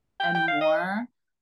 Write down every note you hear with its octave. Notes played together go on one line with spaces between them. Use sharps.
G5
G5
F5
D#5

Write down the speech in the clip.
and more